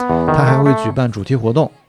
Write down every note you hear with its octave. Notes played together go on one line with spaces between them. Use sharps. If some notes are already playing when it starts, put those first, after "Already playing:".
Already playing: B3
E2
D#3
A3
A3